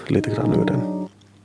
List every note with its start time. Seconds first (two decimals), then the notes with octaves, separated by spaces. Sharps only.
0.19 D#4
0.30 G#4
0.40 D#4
0.51 F#3
0.62 D4